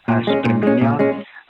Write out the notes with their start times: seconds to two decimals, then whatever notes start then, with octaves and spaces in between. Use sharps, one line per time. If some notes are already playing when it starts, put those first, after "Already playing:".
0.08 A#2
0.27 G#3 C#4
0.45 A#2
0.63 G#3 C#4
0.81 A#2
0.99 G#3 C#4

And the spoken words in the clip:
spreminja